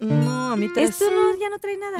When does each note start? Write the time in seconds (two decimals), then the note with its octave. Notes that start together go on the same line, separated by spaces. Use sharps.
0.10 D3
0.22 F6
0.56 F4
1.07 F#4